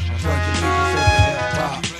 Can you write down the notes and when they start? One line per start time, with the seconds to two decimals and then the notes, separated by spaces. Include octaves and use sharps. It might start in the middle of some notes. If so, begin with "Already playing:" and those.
0.24 G#3
0.62 C#4 F#4 F5
0.97 D#5 G#5
1.38 B3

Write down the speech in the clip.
pledge allegiance to the hip hop.